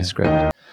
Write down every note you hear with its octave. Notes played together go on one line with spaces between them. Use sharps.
D#2 D#3 D#4 D#5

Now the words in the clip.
yeah. script